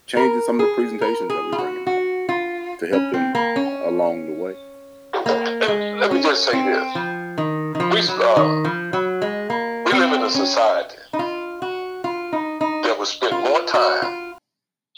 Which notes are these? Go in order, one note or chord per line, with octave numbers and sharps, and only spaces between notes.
A#4
G#4
A#4
G#4
F4
F#4
F#4
F4
C#4
C4
A#3
C#4
A#3
G#3
C#4
C4
F3
D#3
D#3
F3
F#3
D#3
F3
F#3
G#3
A#3
C4
C#4
D#4
F4
F#4
F4
D#4
D#4
F4
F#4
F4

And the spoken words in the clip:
changing some of the presentations that we bring about to help them along the way. Let, let me just say this: we uh, in a society that will spend more time